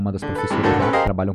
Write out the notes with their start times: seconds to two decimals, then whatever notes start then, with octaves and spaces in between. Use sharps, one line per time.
0.22 D3
0.35 A4 B4
0.50 G2 C3 E3
0.63 A2 D3 A#3 D4 F#4 A4
0.79 C4 C#4 A4 B4
0.93 G4 G#4 A#4 C5 D#5 F5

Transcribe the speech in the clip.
uma das professoras lá que trabalham